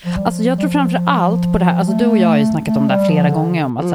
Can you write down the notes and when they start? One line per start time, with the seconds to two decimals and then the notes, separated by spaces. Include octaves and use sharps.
0.06 F3
0.16 G3
0.26 F3
0.58 G3
0.65 F3
1.88 A3
2.68 A3
2.88 G3
3.08 F3
3.28 D3